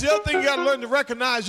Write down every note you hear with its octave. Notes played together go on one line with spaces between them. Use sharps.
G#4
F#4
F4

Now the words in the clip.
the other thing you got to learn to recognize.